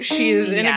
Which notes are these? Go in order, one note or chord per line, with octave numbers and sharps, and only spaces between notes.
D#4